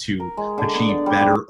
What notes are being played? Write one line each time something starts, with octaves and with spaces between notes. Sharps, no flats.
A#4
G#3
D3
B3
D5
G3
C5